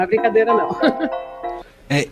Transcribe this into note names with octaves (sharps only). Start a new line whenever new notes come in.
C#4 F4 A#4 F5
F4 A#4 F5 G#5 C6
C5 E5 G5
C5 F5 A#5 C#6
F4 A#4 F5 G#5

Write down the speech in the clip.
é brincadeira, não. É,